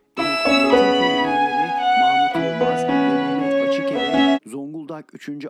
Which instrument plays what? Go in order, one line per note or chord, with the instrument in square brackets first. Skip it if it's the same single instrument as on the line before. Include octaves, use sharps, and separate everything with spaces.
[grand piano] E4 E5 [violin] E6
[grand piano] C#4 C#5
G#4
[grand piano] B3 B4 [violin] B5
[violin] G#5
F#5
[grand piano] E3 E4 [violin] B4
[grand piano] B3
[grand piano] C#4 [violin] B4
[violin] C#5
[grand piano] B3 [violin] E5
[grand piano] C#4